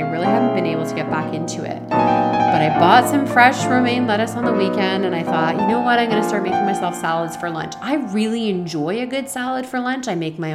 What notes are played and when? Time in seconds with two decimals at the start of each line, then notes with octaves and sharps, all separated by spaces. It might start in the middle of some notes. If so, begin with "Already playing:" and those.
Already playing: B2 G#3 C#4 E4 F5
0.23 B2 G#3 C#4 E4 G5
1.07 A#2 F#3 B3 D#4
1.91 A#2 F#3 B3 D#4 A5
1.99 G#5
2.07 G5
2.16 G#5
2.33 G#5
2.40 G5
2.48 F#5
2.55 G5
2.70 G5
2.75 A2 F3 A3 D4 F4 F#5
3.03 D#5
3.30 D5
3.59 A2 F3 A3 D4 F4 F5
4.43 F#3 B3 D#4
5.27 F#3 B3 D#4 G5
5.59 A5
5.69 G#5
6.11 F3 A#3 D4 F4 G#5
6.47 F#5
6.52 G5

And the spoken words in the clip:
really haven't been able to get back into it. But I bought some fresh romaine lettuce on the weekend and I thought, you know what? I'm going to start making myself salads for lunch. I really enjoy a good salad for lunch. I make my